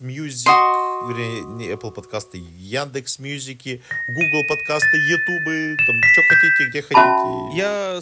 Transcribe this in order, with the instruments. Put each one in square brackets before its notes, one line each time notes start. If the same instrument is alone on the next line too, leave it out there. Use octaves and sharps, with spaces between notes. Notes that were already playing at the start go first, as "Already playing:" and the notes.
[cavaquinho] F#4 D#5 C6
[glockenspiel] A#6
D#7
A6
E7
B6
G6
[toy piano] C#4 F#4 E5 A5 B5